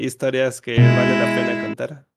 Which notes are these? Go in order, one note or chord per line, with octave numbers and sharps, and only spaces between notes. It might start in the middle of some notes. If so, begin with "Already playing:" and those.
B2 G#3 E4